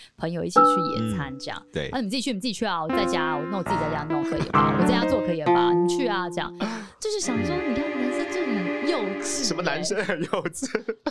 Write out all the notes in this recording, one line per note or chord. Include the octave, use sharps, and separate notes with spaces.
D4 B4 E6
C4 F4
A#1 A#5
E4
C#2 G#2 D#3 C6 D6 E6
F#3 A3 D4
D#4 C5
F3
D4 F4 G4 G#4 D5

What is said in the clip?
朋友一起去野餐，这样。嗯、对。那、啊、你们自己去，你们自己去啊！我在家，我那我自己在家弄可以吧？我在家做可以吧？你们去啊！这样，就是想说，你看男生就是很幼稚。什么男生很幼稚？